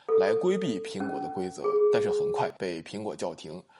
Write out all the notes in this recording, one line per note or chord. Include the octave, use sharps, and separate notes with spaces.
A4
C#4
G#4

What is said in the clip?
来规避苹果的规则，但是很快被苹果叫停。